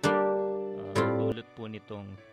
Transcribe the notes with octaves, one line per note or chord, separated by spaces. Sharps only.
G3 A#3 D4 G4
A2 G3 C4 F4